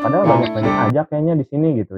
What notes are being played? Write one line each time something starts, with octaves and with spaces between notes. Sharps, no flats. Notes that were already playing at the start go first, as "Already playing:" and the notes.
Already playing: D4
A#2 A3 E4 A4
C3 G3 D4 A4